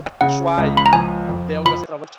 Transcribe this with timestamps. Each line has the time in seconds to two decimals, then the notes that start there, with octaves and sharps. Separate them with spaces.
0.21 C#3 F#5
0.58 C#2
0.77 B5
0.86 A#5
0.93 F3 G#5
1.29 F2
1.65 F3 B5